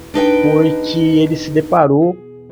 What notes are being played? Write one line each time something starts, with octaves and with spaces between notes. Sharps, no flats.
D4 D#4 B4 G5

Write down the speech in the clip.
foi que ele se deparou